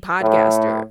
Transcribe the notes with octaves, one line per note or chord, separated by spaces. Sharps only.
A2